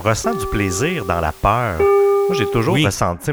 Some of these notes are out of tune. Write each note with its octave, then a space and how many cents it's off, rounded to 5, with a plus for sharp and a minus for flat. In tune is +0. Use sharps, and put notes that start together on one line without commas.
G4 -20
G4 +35